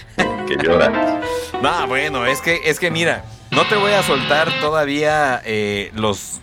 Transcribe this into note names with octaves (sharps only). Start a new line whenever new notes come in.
G#1 G#2 A#3 C5 B5
F#4
E2 G4 D#5 D6 G#6 B6
A3 E4 A#4
D#4 E4 C5 E5 F5 A5
B4
F#4
G4
C5
A2
F#4 C5
C4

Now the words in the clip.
que, que lloran. No, bueno, es que, es que mira, no te voy a soltar todavía eh, los,